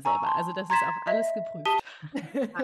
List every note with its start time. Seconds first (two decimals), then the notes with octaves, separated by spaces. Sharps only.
0.05 G#5 A#5 C#6 E6
0.23 A5 C6
0.70 A#5 C6 G#6 A6 B6 E7
1.07 D#5 E5 B6
1.65 G4 A5 D#6 B6 D#7 G7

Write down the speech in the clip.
selber. Also das ist auch alles geprüft.